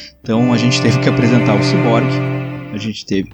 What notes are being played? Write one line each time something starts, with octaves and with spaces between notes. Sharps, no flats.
C3 F3 D4